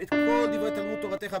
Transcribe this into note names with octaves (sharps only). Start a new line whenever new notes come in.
D4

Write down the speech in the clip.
את כל דברי תלמוד תורתך